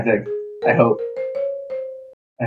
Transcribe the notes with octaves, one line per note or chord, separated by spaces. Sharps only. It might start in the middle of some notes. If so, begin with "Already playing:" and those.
G#4
A#4
C5
A#4
C5
C#5
C5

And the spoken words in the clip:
think. I hope. I